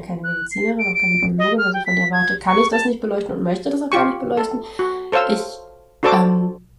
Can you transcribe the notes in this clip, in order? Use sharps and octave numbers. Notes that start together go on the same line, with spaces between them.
F#6
C7
D7
D7
D#5
F6
G5
B6
G#6
C#6
A5
F4 G4 C#6
A4
F#4
A4 C5 C#5 F5 E6
D4 F#4 A4 C5 A5 D6